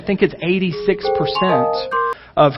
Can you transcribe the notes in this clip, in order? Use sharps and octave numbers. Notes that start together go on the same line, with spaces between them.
G#4
G#4 A4 C5 G5
G#5 C6 C#6 F7
A#4 D#5 F5 G#5 A5 D#6
C5
A#4 C6 D6 G6